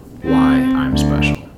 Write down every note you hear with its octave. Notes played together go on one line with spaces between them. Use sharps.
C4
D2